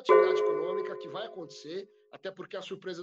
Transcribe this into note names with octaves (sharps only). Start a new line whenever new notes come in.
F#4 G#4 C5 E5